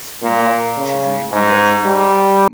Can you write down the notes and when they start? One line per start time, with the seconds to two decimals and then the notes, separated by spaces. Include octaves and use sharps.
0.22 A#2
0.77 C#3
1.32 G#2
1.86 G3